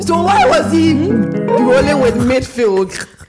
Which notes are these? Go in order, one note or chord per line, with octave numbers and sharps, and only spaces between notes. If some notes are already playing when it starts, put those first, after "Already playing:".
Already playing: G2
G3
C4
G2
C#3
E3
G#3
A#4
E3 G#4
G#3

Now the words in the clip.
So why was he hmm? Rolling with midfield?